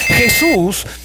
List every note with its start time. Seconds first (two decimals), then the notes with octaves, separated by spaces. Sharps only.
0.01 E7
0.07 C7
0.13 A#6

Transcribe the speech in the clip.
Jesús